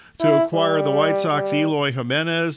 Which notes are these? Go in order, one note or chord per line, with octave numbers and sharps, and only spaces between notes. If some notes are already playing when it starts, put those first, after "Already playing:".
E4
G3
G3